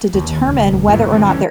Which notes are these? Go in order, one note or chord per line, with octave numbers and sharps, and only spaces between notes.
D#2
D#1 C#2
E2 G#2 E3 B3
D3 G3 C4
E3 C#4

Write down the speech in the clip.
to determine whether or not there